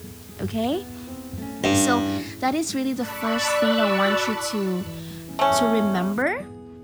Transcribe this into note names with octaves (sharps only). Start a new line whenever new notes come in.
G2
D5 A5 B5 C#6 E6 F#6
A3 C#4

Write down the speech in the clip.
Okay? So that is really the first thing that I want you to to remember,